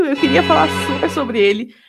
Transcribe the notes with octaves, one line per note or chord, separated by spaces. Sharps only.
F#2 C#3 B4 E6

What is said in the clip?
eu queria falar super sobre ele,